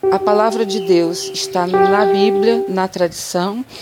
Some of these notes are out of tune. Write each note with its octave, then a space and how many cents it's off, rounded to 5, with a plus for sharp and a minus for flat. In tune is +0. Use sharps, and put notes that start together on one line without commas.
G4 -25
G4 +0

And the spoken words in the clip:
A palavra de Deus está na Bíblia, na tradição,